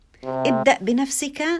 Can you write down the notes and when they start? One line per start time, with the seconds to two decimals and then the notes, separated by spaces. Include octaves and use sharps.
0.24 C3